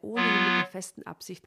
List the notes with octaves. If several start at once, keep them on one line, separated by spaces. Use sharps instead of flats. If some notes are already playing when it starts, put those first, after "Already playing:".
F#3 B3 F4